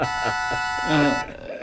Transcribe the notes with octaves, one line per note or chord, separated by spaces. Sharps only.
F#5 A5 B5 E6 F#6